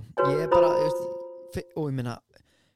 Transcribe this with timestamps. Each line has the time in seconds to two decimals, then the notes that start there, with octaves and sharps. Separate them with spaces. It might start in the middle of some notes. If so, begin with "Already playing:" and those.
0.17 F#4 B4 C#5 G#5
0.51 F4 C5 A#5 B5 D#6